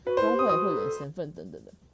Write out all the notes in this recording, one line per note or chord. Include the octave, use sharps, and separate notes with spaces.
F#4 B4
E4 C5
G4 D#6
F#4 D#6
G4
A4